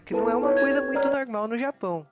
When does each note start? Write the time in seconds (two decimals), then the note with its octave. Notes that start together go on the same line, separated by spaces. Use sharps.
0.11 B3 E4 A4 B4 A5
0.41 D#4 G4 B4 C#5
0.57 G#6
0.94 C#4 C#5 D5 A#5 F6